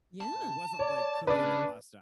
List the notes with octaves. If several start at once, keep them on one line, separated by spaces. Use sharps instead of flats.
A5
C#5 D5
C#3 D4 B4 D5